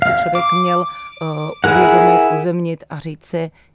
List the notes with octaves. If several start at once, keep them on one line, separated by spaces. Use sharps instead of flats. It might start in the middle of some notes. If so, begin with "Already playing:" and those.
F5
D6
E4 G#4 A#4 F#5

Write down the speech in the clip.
si člověk měl uvědomit, uzemnit a říct si,